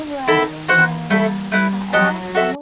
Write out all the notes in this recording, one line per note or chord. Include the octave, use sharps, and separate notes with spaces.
D#3 E4 A4 E5
E3 F#4 C5 F#5
G3 A3 E4 A4
G3 A3 E4 B4
F#3 G4 D#5 F#5 A5
F#4 A4 E5